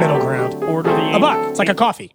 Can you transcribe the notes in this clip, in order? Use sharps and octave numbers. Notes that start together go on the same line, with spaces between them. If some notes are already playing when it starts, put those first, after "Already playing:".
Already playing: D3 F#3 A3 C4
G4
G4
G#4
D3 F#3 A3 C4 G#4
A4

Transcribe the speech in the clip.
middle ground. order the A buck. It's like a coffee.